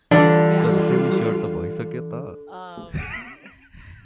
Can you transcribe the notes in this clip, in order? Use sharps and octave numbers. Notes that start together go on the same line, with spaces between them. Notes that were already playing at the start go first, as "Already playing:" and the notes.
D3 E3 G3 D4 F4